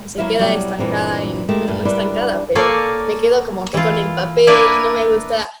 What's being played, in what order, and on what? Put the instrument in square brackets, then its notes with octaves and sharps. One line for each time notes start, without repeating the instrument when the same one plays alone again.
[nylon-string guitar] F#3 A#3 C4 E4 E5 F5
B2 F#3 G3 E4 F#4 G4
G2 A#2 E3 C4 D4
G#3 A3 G4 A#4
G2 A#2 A3 D4
G3 D4 E4 A#4 B4
[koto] A#3 A4 C#5 D5 F5 G#5
E3 F4
A#3 D4 E4 B4 D5 G#5